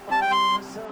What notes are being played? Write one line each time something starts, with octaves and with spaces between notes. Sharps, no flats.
A5
G5
C6